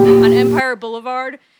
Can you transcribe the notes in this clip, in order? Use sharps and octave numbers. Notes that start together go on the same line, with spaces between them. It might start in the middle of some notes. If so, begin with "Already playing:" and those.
Already playing: A#2 G4